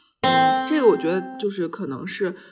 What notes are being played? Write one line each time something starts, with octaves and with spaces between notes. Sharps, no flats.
C4